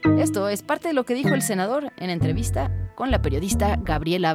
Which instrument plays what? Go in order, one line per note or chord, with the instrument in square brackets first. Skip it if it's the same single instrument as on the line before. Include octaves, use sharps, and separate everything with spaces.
[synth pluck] G#2 D#3 D#4 D#6 B6
D#3 G3 F5 A#6 B6
[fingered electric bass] A2 D#3 C4
G1 F#2
C#2 G#2
D#2 A#3
D1 G1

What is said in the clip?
Esto es parte de lo que dijo el senador en entrevista con la periodista Gabriela